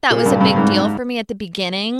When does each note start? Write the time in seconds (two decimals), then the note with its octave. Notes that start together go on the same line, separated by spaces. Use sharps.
0.10 A#2
0.25 G2
0.41 G2
0.56 G#2